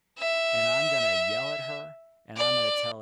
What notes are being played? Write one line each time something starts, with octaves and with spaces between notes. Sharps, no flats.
E5
D5